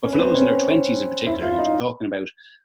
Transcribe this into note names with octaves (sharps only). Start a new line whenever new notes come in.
C#4 C#5
B4
C4 C5
C#4 C#5
E4 E5
F4 F5
D#4 D#5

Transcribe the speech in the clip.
But for those in their 20s in particular, you're talking about,